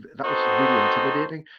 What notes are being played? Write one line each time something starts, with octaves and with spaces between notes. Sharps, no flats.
B3 C4 D#4 F#4 A4 C5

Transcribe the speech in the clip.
that was really intimidating.